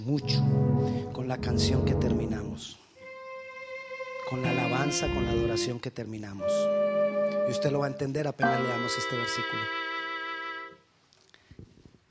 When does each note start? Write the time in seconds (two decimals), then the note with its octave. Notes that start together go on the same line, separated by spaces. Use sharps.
0.20 G1 A#2 C#3 G#3 B3
1.35 F#1 D2 D3 E3 G#3 A#3
3.02 C5
4.45 E3 C#4 F4
5.06 G#1 C#2 G2 G3
6.41 G#3 D5
8.42 A#3 E4 G4 A#4 C5 G6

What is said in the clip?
mucho con la canción que terminamos, con la alabanza, con la adoración que terminamos. Y usted lo va a entender apenas leamos este versículo.